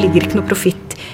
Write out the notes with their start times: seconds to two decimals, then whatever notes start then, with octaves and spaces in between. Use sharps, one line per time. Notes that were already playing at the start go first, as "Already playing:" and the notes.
Already playing: F#2 D#3 G3